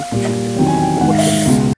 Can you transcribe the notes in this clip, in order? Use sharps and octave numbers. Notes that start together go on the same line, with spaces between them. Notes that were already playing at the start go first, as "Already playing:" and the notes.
Already playing: F5
A#2 G3
E2 C3 D#3 F#3 G5
G#5
G5
G#2 D#3 G#3 F#5
F5
E5
F5
C#2 B2 G#3